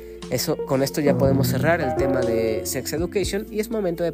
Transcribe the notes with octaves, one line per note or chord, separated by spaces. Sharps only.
A#4
B2 F3 F#3 B3
D#5 G5
F4 F#4 C#5